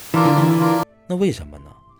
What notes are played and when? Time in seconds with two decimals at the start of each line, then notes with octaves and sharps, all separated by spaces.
0.14 E3 D4 F4 A#4 D5
0.25 D3
0.38 E3
0.59 D4 F4 A#4 D5